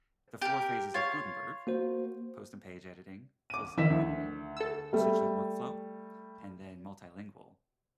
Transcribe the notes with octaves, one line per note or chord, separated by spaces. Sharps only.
G4 A#4
F4 C#5
A#3 F#4 C5
D6 D#7
D#3 F3 E4 B6 E7
D2
A4 E6
G3 A3